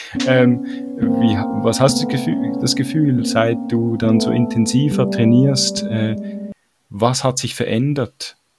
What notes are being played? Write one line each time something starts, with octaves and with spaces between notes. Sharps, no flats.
B3 C#4
A#3 C4
A3 B3
B3 C#4
A#3 C4
A3 B3
G3
G#3